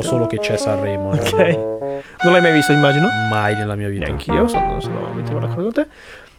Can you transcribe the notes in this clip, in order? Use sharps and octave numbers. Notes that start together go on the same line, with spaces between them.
E4
G#3
C#4
D4
A#2
A4
A2
C#3
F#5
C#2
D2 A#3
E1 G4
A#2